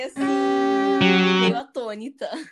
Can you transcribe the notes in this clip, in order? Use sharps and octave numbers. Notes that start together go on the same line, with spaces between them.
C#4 G4
F#3